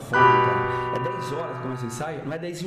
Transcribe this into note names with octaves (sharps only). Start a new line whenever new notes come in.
B2 G4 B5 F#6